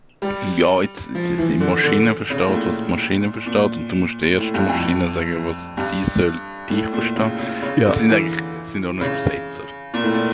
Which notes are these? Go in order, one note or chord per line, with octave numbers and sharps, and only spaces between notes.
G3
F3
E3
D3
D3
C#3
A2
A#2
A#2
A2
G2
F2
G2
A2
A#2
C#3
C#3
C#3
D3
E3
C#3
A#2
A2
A#2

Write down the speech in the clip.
Ja, jetzt, jetzt die Maschine versteht, was die Maschine versteht und du musst der ersten Maschine sagen, was sie soll dich verstehen. Ja. Das sind eigentlich das sind auch noch Übersetzer.